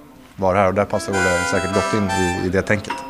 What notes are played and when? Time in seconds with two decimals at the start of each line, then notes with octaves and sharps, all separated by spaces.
0.92 E4
1.13 B4 F5 G5
1.54 E5
1.72 G3 E5
2.09 G5 A5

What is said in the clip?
vara här och där passar Olle säkert gott in i, i det tänket.